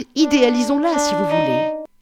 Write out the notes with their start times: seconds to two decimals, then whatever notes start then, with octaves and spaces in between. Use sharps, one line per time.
0.21 D4
0.92 D4
1.30 D#4